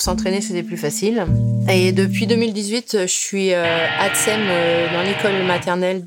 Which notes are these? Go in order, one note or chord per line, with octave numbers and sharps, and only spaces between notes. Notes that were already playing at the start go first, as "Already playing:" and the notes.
A3
A#2 G3
C#2 D#3